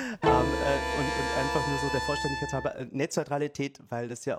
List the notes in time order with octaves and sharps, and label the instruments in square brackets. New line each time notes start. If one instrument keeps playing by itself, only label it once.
[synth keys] C#2 C4 E4 [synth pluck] D#3 A4 [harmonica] A#3 B4 [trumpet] A5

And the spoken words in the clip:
Ähm, äh, und, und einfach nur so der Vollständigkeit halber, äh, Netzneutralität, weil das ja